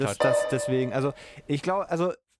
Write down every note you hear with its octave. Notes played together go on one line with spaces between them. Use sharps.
D5 D#5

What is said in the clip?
Ja, das, das deswegen, also ich glaube, also